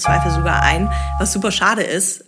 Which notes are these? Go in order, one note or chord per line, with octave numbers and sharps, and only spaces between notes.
C#2 F5 G#5 D6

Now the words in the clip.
Zweifel sogar ein, was super schade ist.